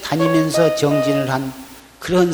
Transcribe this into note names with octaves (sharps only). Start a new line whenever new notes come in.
C#5
D#5
D#5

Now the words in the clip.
다니면서 정진을 한 그런